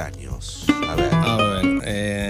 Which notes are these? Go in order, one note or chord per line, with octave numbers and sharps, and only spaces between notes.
D4
D5
F4
E3
D5
D#5
C#4